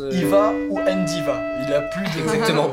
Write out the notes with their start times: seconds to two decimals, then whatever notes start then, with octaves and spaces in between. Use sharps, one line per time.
0.23 D4 B4
0.77 E5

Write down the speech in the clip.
euh. Il va où Andy va. Il a plus de, Exactement.